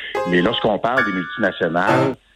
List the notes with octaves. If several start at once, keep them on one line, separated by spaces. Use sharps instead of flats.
G#4 C5
D6 F6 F#6 G#6 A6 C#7
A2 C3 E3 C#4 D#5 A5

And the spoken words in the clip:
Mais lorsqu'on parle des multinationales,